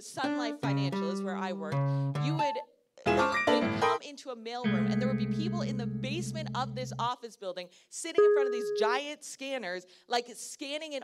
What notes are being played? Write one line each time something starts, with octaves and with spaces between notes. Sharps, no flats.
D4
C#3
G3
C#3
D3
A5
E1 E3 F4 G#4 G#5 E7
C5 A5 C#6 D6 F6
D6 A#6 D7
A#3 D4 A4 B4 D5
G1 A2
A4 A#4 G5 B5 C6 D#6
C2 G#3 A3
G#4